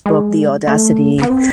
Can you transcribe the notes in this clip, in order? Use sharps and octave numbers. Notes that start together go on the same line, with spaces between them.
G#3
A3
B3
C4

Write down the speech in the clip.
book, The Audacity,